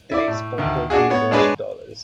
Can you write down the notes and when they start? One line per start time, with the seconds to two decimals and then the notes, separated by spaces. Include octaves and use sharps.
0.11 E4 D5
0.28 A2
0.58 D2 D#3
0.90 D4 F#4 G#4
1.10 B3 C#5
1.31 G#3 D4 G#4 B4 C#5